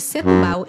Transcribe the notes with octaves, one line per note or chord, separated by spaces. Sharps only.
F#2